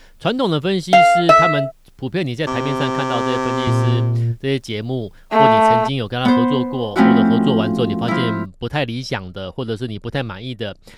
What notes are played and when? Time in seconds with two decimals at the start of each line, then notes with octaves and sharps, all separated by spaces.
0.93 F5
1.29 E5
2.47 C3
3.67 A#2
5.32 A3
6.25 B3 C5
6.96 F3 A3 C4 C#4 E4 F#4
8.08 F3 E4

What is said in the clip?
传统的分析师，他们普遍你在台面上看到这些分析师这些节目，或你曾经有跟他合作过，或者合作完之后你发现不太理想的，或者是你不太满意的，